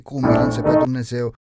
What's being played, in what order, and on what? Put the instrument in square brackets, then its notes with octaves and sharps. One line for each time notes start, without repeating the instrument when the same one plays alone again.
[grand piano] A#1 A2 A3 D4
D#3 A3 D#4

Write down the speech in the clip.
cu umilință pe Dumnezeu